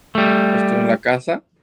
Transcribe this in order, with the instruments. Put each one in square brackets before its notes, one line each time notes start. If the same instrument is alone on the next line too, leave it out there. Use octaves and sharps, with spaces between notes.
[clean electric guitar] G3 A3